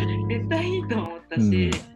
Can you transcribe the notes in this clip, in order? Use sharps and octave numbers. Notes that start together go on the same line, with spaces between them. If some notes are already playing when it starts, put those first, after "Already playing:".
Already playing: G#1 G#2 F3 A3 B5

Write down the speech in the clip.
絶対いいと思ったし、